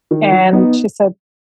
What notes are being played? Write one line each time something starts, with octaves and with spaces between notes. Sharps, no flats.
D#3
F#3
B3 D#4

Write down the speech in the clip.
And she said,